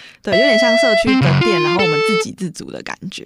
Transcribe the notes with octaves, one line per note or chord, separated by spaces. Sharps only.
E5
C4
C#3 F#3
F4
A4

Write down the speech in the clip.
对，有点像社区的店，然后我们自给自足的感觉。